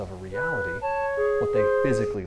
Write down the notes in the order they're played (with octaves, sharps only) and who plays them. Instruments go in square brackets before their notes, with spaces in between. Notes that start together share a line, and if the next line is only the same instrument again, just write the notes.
[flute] B4
[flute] C#5 [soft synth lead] A5
[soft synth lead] G#4
[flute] C5